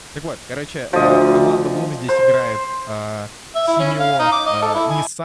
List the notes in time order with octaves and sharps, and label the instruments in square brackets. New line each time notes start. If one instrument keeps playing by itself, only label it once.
[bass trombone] D2 [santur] F3 D#5
[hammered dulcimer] C5
[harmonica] E5
E4
C#4
F5
D#4
D6
D#5
A4
E4
G#5